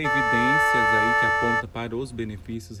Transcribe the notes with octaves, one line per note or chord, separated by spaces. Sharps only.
A4 D5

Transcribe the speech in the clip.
evidências aí que aponta para os benefícios